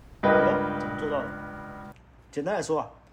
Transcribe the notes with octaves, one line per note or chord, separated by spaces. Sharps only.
C#2 G2 A#4 B4 D#5 G5